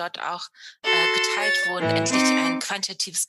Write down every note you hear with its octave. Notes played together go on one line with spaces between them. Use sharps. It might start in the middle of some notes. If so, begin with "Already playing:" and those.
F#4 A4 C6
C#5 A6
A2 E3
C4 D#4 D6